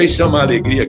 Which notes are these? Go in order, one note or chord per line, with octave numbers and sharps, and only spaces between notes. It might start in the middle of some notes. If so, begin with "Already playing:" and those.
D1
F#2 A#2 E3 F#3
F#2 C#3 F3 F#3
F1 G#2